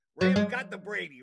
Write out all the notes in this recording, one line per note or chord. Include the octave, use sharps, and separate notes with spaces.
F#3
G#3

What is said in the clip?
Rams got the Brady.